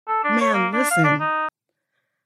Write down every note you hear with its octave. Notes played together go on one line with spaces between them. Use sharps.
A4
D4
C#5
A#3
D4
F5
D4
D#4